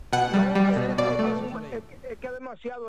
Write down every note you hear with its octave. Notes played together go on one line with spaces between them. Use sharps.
B2 F#5
G3
G3
B2
B2 D5
A3